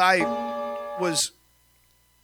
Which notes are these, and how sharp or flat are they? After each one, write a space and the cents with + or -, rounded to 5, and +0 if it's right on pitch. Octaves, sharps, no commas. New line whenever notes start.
A#3 +25 G#4 +5 D5 -15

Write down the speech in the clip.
I was